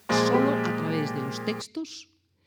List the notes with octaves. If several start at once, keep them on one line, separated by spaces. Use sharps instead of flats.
A#2 F3 G#3 G#4
G4